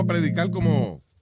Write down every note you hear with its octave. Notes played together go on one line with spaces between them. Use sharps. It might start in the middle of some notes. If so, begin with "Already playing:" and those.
Already playing: A#2 F3 G#3
A#2 F3 G#3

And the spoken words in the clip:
a predicar como,